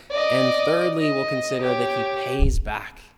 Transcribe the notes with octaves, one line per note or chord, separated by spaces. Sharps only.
D5 D#5
D#5
G4 C#5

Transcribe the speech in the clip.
And thirdly, we'll consider that he pays back